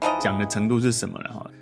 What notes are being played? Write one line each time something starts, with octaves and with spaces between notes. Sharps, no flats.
E3 F3 D#4 D#5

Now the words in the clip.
讲的程度是什么了哈。